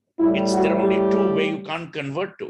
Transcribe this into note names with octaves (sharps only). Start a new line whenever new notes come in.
A2 G3 E4
F#4
G4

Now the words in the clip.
It's there are only two where you can't convert to.